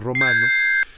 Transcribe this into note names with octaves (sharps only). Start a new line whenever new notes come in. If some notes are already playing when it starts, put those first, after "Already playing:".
C7
G6
G#6